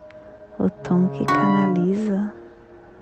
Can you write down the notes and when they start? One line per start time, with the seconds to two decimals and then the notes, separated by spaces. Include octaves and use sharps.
0.75 C#3
1.28 D#3 D4 F#4 F5 B5